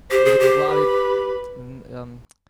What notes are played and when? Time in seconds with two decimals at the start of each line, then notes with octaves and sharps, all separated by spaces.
0.11 G4 C5
0.25 G#4
0.40 G4
0.70 B4